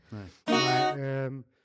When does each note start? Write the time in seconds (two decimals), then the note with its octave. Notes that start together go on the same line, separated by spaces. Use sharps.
0.48 A#3 D#4 F#4
0.65 F#5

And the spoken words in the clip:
Nee. Maar ehm,